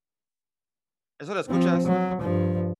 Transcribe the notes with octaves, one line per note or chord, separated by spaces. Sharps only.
F3 C4
F#3
G2 F3